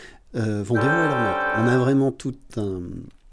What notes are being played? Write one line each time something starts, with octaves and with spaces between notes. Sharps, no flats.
D3 G3 C#4 A4 C5 G5